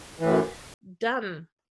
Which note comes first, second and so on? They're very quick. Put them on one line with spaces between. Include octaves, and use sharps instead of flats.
E3 A2 F#2